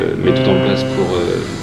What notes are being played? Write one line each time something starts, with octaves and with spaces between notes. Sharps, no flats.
C3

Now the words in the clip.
met tout en place pour